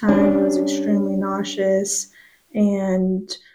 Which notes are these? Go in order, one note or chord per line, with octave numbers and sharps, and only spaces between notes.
G3 C#4 D4